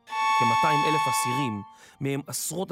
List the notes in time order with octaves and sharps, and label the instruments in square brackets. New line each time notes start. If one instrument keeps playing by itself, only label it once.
[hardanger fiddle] A5 C#6